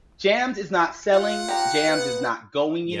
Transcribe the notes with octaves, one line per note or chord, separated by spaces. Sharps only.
F4 F#5
G4 A#5
B3